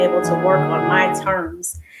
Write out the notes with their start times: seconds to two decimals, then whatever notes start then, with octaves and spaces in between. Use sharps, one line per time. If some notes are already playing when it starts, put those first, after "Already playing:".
Already playing: F#3 A#3 D#4 G#4
0.22 E3
0.51 D#3
0.82 D#3